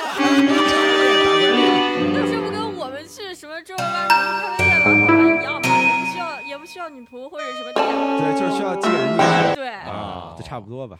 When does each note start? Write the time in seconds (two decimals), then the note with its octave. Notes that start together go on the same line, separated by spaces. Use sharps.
0.16 C#4 D4 G4
0.49 D#4 G4 D5
1.50 B3 D4 F#4
1.97 G2 F3
3.78 G3
4.10 A#5 G6 E7
4.59 F#2 D3 F#5 D7
4.86 G#2
5.09 E4
5.63 F#3 C4 A#4 D#7
7.39 D#5
7.76 C#4 A4 C5 D5 A5
8.43 G3
8.83 A3 F4 E5
9.19 E2 G#2 C4 E4 C5 D#5 F#5 G5